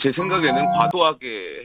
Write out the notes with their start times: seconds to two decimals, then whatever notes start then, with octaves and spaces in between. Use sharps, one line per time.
0.19 D#3 B5 C#6
0.33 B5 C#6
0.47 F#3 F5 G5
0.61 F5 G5
0.74 D#3 F5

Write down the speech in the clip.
제 생각에는 과도하게